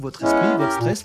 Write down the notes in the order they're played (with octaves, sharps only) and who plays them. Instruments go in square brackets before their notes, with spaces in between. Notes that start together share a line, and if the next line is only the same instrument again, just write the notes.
[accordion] G#3 B3 C#4 [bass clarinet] E4
[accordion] C#4 G4 A#4
[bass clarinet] A#2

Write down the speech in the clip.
votre esprit, votre stress,